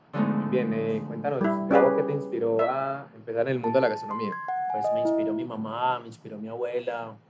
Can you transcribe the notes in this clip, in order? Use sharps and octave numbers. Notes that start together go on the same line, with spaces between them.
D3 F3 G#3 A3 B3 D#4
G3 E4
C#4 G4 G#4 B4
E5
A5
C6
G#6
F#5
G#5
D#5
E4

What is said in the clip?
Bueno, muy bien. Eh, cuéntanos, Gabo, ¿qué te inspiró a empezar en el mundo de la gastronomía? Pues me inspiró mi mamá, me inspiró mi abuela,